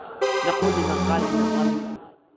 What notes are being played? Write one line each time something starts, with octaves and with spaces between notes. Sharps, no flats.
G4 C5 B5 C6 D#6
F2 F#3 G#4 D6
A3 D#4